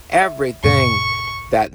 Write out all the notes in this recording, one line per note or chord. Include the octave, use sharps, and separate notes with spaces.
E5
F2 A2 C3 C#6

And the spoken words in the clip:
everything that